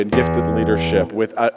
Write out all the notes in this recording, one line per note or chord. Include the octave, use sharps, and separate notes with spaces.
E2